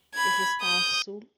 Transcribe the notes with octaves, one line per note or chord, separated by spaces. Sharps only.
B5 G#6
D#6 G6